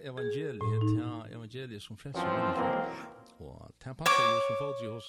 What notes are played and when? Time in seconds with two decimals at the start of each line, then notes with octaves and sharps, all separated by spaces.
0.17 G#4
0.61 A2
0.81 D#4
2.14 F#2 E3 F3 C4
2.56 B1 E3 A#3 C4
4.06 C#5 D6